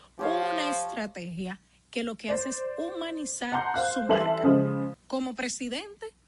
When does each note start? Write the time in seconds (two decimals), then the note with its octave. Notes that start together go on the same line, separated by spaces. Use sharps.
0.19 F3 G4 C#5 F5
2.29 C5 D5
3.52 F#5 A5 A#5 C6 G6
3.74 C5 F5 F#6
4.09 E3 G3 A4 E5 C6 F#7
4.43 C#3 F3 G#3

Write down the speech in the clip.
una estrategia que lo que hace es humanizar su marca como presidente